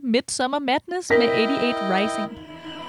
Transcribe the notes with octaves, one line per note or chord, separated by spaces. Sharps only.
E4 A#4 D#5 G5 A#6 B6